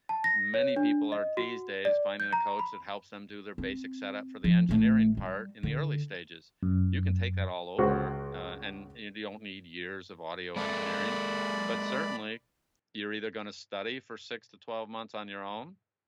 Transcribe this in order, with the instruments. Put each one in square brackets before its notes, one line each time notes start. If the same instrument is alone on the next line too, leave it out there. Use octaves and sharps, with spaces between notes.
[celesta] A5
A#6
C#5
D4
D#5
F#4
D5
G6
A#5
B5
[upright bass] C4
F3
A1 A3
G3
D3
[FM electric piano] F#2
[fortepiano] C#2 F#4 C5
[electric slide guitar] G#3 A#3 A4 [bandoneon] D5 B5